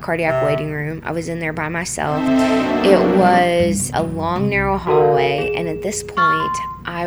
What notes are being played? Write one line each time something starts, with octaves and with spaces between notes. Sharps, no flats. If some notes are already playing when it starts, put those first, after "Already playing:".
C3
C4 D#4 A4 C5 E5
B2 F#3 A#3 D4
G3 D5
G2
B2
F#2
C2
F#4 A4 A#4 F5
G#4 E7
C#6 F6 A6
C6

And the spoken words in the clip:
cardiac waiting room. I was in there by myself. It was a long, narrow hallway. And at this point, I